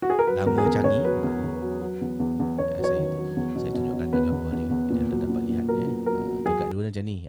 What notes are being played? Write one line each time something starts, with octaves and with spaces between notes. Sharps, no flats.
F#4
G#4
A#4
F#3 B4
E2 A#4
G#4
E2 A#4
E2 C#5
F#3 B4
E2
E2
F#3
F#3
E2
E2
E2
E2 C#5
F#3
C#5
D#3
F#3
E2
B2
B2
B2
E2 B4
E2
E2
E2
A#2
F#3
A#2
A#2
F#3 A#4
A#2
F#3 A#4
F#3
F#3 G#4